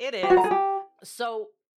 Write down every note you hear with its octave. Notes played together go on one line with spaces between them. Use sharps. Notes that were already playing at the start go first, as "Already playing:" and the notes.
G4
F#4
A#5
G#4
G4